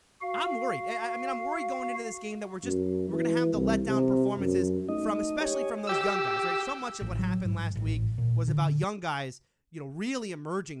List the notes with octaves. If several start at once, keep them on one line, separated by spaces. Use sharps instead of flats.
F#4 F5
F#2
E3
C2
C3
F#2
A3 D#4 D#5
G4 C#5 D#5 G#5
G4 E6
A1
F#3
G#2
A1
A#2
D3